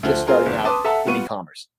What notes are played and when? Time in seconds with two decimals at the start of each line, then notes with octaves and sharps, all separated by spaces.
0.03 D2 F3
0.27 C4 F4 G#4 A#4 C6
0.46 G1 E2
0.65 B4 A5 C6 D6 D#6
0.84 A4 E5 F#5 A5 A#5
1.07 G3 B3 F4 C#6 D#7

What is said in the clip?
just starting out in e commerce?